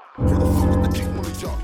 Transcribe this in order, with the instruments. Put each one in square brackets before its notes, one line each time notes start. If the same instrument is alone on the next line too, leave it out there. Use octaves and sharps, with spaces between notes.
[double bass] F#1 D2